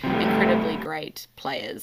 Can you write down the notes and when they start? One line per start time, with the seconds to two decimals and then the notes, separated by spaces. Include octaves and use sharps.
0.04 C3
0.06 F3
0.09 G2
0.12 G3
0.14 A3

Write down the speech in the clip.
incredibly great players.